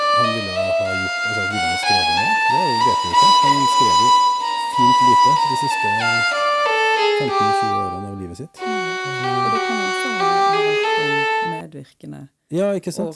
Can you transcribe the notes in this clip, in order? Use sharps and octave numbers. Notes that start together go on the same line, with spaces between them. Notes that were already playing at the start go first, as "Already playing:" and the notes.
Already playing: D5
D#5
E5
F5
F#5
G#5
A5
A#5
B5
B5
B5
A#5
B5
A#5
A5
F5
D5
A4
G#4
G4
F#4
G4
F#4
G4
G#4
A4